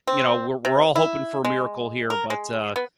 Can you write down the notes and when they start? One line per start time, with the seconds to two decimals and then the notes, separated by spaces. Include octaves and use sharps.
0.07 C4
0.65 C3
0.95 E4
1.45 G#3
2.10 A#4
2.30 G#3
2.76 B3